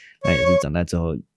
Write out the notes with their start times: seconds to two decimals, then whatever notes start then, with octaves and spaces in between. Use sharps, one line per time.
0.24 C#5
0.46 C#5